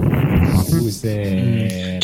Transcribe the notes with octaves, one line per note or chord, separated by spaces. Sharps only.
E2
F#2
E3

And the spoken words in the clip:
Buset.